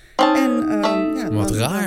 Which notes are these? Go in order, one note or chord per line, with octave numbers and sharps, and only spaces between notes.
C4 C#4 D#4 A5
A3 E5